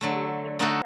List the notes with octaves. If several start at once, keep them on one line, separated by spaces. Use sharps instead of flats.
D3 F#3 A3
D3 A3 D#4 F#4 A4